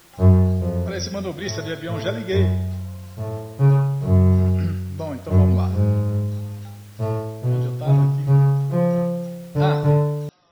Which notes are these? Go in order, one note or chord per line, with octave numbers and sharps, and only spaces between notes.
F#2
F2
A2
A2
F#2
A2
C#3
F#2
F#2
G#2
A2
B2
C#3
C#3
F3
D3
D3